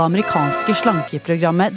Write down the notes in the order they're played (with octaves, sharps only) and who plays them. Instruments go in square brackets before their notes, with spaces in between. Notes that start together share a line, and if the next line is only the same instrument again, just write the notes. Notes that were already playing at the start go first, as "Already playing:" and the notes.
[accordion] C#3 F4 E5 E6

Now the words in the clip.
det amerikanske slankeprogrammet